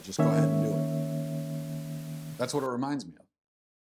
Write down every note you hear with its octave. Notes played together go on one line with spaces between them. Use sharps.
D#3 A#3 C#4 C#5 E5